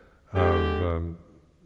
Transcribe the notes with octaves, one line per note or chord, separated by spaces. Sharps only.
D3 G#3 G4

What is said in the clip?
of um,